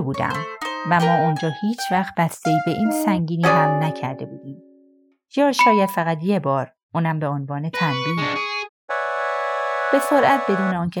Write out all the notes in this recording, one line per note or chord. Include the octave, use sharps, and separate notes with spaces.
C#5
A3 C5
D#4 C5
A#4 B4 G5
G#5
G5
F5
D#4
C#4 F#4 G#4 D5
B5 C#7
B4 A#6
C#6
G#3 D4
G#4
B4 C#5 D5 E5 F#5 G#5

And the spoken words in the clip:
بودم و ما اونجا هیچ وقت بسته به این سنگینی هم نکرده بودیم. یا شاید فقط یه بار اونم به عنوان تنبیه. به سرعت بدون آنکه